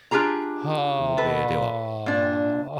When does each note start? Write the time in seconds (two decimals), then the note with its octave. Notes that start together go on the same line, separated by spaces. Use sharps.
0.11 D4 F4 G4 G#4 A#5
1.17 A4 B4
2.06 A#2 D4